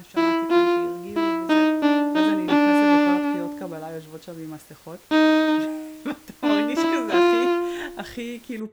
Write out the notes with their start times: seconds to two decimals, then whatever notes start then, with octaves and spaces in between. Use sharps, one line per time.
0.17 E4
0.50 F4
1.16 E4
1.49 D#4
1.83 D4
2.15 D#4
2.49 D4
5.11 D#4
6.44 D4
6.77 E4
7.10 F4